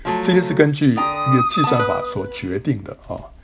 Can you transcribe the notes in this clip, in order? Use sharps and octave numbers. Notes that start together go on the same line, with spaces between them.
F3 F#3 A3
D3 G5 A#5 D#6
B3 A5
B4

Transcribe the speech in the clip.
这些是根据一个计算法所决定的啊。